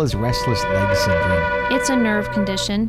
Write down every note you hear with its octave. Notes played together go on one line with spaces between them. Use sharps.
B4 D5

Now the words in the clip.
is restless leg syndrome? It's a nerve condition